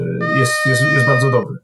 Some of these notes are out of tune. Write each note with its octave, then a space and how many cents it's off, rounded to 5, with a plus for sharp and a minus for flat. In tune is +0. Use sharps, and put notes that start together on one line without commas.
D#5 -25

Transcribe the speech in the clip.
jest, jest, jest bardzo dobry.